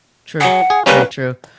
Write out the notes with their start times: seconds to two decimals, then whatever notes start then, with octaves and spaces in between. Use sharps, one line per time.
0.41 F#3 G#4 F#5
0.70 G#4
0.86 G3 A#3 C#4 B4